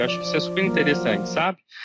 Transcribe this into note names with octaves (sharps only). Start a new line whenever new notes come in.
F3 D5
F3 F#3 A#3 A#4